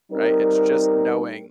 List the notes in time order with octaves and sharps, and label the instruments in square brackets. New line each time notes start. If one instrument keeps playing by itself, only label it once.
[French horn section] G3 C4 D#4 A#4